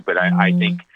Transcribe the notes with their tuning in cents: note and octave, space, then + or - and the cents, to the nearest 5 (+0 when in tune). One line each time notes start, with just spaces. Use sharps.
F3 +20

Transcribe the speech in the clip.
But I, I think